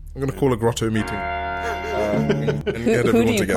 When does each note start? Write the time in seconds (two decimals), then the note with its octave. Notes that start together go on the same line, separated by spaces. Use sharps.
0.97 F#2 F5
2.13 D3 A3 C#4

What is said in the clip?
I'm going to call a grotto meeting. Uh, and, and get Who everyone do you together.